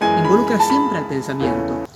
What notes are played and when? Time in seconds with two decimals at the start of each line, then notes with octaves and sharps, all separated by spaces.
0.01 F#2 E3 G#3 G#5
0.25 B5
0.47 B5
0.60 A5
0.70 B5
1.40 E2 C#3 E3 A3 C#4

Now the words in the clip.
involucra siempre al pensamiento.